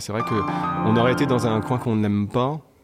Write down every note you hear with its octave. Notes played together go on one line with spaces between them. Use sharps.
F2 D6
C6
D3 D6
F2
D3 D#6
F3
F2 G6
D3 F6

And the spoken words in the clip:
C'est vrai que on aurait été dans un coin qu'on n'aime pas.